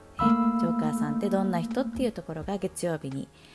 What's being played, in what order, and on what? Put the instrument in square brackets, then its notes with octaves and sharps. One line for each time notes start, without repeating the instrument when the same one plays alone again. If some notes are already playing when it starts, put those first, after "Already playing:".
[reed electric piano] A3 A#3 F5 B5 E6